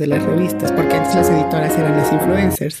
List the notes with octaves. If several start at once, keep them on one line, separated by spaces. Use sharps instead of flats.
G#2 F#3 C4 D#4
C#4 F4
F4 G#4
C#5 F5
F#2 F3 F4 G#4
D#4 F#4
A#4
F4 G#4
D#4 F#4
F2 C3 F3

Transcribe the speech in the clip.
de las revistas, porque antes las editoras eran las influencers.